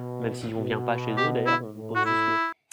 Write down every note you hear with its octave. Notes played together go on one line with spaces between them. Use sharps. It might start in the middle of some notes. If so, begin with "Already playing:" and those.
Already playing: B2
B2
G4
E4
A2
F#4
E4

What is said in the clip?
même si on vient pas chez eux d'ailleurs, on pose juste le.